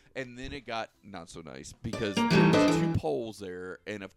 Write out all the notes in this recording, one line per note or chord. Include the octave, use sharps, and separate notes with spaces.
D5
A#3
E3 G3 A3 D#4
D4 A4 B4 C5 D#5 E5
E3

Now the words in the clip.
And then it got not so nice because there was two poles there, and of